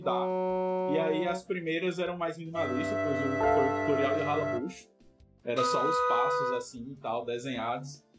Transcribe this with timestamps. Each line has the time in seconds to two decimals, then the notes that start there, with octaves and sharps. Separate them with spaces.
0.03 F#3
2.54 G2 E5
3.40 A4 F5
5.57 B4 D#6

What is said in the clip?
dá. E aí as primeiras eram mais minimalistas, foi o, foi o tutorial de Halabush. Era só os passos assim e tal, desenhados.